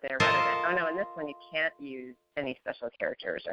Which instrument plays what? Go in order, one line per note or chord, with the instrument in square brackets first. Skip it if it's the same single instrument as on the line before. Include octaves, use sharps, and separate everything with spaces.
[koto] F4 A4 A#4 C5 D#5